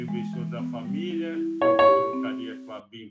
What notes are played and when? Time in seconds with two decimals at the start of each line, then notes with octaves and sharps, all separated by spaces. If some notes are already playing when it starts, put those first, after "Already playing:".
Already playing: E3
0.08 G#3
0.33 E3
0.59 B3
0.85 G3
1.11 E4
1.36 E4
1.61 E4 C#5
1.79 C#5
1.88 G4
2.13 C4